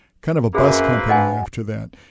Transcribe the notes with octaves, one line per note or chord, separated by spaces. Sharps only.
F#2 A#3 C4 F#4 G#4 B4
G2 D#5 F#5 G#5